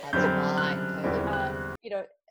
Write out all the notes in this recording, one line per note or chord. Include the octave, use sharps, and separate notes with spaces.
F#2 D3 G3 C4 G6
F#6
E2 D3 G3 C4 E4
F#6